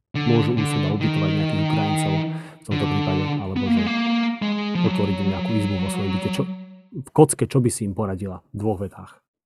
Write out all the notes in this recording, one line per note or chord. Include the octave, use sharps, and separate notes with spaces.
D3
D3
D#3
D3
B3
A#3
G#3
A#3
G#3
F3
F#3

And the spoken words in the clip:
môžu u seba ubytovať nejakých Ukrajincov v tomto prípade, alebo že otvoriť im nejakú izbu vo svojom byte. Čo, v kocke, čo by si im poradila v dvoch vetách?